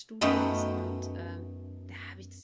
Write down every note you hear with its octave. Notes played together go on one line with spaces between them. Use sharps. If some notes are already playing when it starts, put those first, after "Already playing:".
F#2 A3 B3 D#4 G5